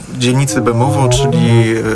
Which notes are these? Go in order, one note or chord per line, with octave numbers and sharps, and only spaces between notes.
B2
G#2
A#2
G#2
B2
C#3
E3
A#2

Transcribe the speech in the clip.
dzielnicy Bemowo, czyli